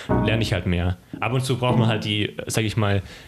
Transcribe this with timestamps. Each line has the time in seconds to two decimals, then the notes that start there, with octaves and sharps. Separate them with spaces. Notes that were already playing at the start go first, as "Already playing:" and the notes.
0.09 B1 F#2 G#3 D#4 F#4 F#5
1.70 E3 A3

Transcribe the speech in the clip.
lerne ich halt mehr. Ab und zu braucht man halt die, sag ich mal,